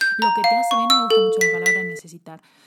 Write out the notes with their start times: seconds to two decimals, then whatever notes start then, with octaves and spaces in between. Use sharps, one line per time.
0.01 G6
0.22 A#5
0.44 F5
0.71 C#6
0.90 E6
1.10 A4
1.41 B6
1.66 B6